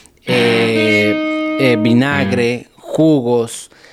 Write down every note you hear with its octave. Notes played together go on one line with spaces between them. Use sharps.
F#3 D4
D#4
G2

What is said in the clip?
eh, eh, vinagre, jugos,